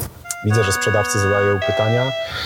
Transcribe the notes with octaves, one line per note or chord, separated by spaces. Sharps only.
F5
B3 C#5 F#5
G4 E5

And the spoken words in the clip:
Widzę, że sprzedawcy zadają pytania